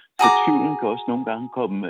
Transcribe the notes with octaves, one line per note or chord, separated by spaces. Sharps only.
F#4 G#4 A#5 D6